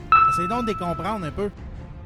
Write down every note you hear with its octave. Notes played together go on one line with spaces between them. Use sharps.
E6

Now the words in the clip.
essaye donc de les comprendre un peu.